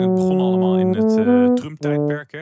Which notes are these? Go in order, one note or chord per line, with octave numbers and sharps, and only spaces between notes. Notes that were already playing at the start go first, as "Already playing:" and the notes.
Already playing: F#3
A3
B3
D3